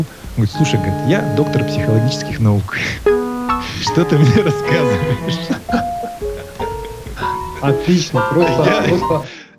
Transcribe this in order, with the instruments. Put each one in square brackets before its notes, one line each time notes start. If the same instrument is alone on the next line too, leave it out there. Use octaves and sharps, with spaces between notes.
[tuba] D3 [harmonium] G#3 G#5
[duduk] B3 [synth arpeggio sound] G#4 G#6
[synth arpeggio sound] A5 C#6 E6
[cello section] D3 [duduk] G#4 [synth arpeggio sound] A#5
[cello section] B3 F4 B4
E3 F3
[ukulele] F5
G#4 C#5
A4 A#4 A#5
F#4 A#5 B5
D4 E4 G#4
[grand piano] C5 A5 B5 D6 F6
C3 B4 E5 G#5 A#5 E7
D4 D#4 A#4 D#5 F#5 D6
G2 B2 F#3
A#5 C6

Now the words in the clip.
Он говорит, слушай, говорит, я доктор психологических наук. Что ты мне рассказываешь? Отлично, просто, я, просто...